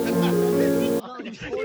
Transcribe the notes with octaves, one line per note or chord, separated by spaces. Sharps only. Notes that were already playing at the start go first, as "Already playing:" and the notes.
Already playing: F3 A#3 C#4
F3
G#4
C#4
A#3